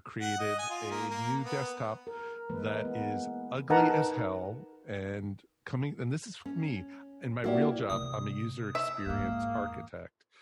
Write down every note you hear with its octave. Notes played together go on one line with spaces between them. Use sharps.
F#5
D#5
G#5
F4
A#3
A#3
B3
A#4
E3 G#3 A#3 B4
B3
D#4 A#4 B4 F#5 A5 A#5
C#4
A#3 E4 F#4 G4 D5
C3 A3 D#6
E5
E2 G#2 A#3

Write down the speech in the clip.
created a new desktop that is ugly as hell and coming and this is for me. In my real job i'm a user experience architect.